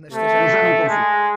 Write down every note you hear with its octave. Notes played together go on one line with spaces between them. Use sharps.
A3
G#3